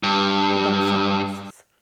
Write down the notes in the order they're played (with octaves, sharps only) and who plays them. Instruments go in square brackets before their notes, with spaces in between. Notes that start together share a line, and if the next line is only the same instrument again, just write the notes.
[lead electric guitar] G2